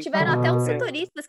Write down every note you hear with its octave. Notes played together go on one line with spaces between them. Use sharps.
G3
D3
B2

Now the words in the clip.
Tiveram até uns é. setoristas é...